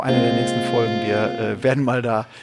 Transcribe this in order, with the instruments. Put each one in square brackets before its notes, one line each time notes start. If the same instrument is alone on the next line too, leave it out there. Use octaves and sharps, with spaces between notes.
[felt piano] C2 A#3 [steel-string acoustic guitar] G#3 C4 [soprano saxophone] F4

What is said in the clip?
eine der nächsten Folgen. Wir äh, werden mal da